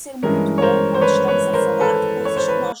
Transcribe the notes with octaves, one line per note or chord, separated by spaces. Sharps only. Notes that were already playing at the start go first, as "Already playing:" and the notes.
G2 E3 G#3 C#4 A#4
C#5
A#4 C5
C5
B4 C#5
B4 C#5
A#4 C5
A4 B4
C#5
C5
B4